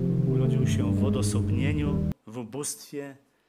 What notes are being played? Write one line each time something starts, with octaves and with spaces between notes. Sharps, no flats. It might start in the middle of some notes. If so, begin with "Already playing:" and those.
Already playing: C3 F3
D#3
C3
A3
G2
G2
G#3
G#2
G2
D#3
D#2
G3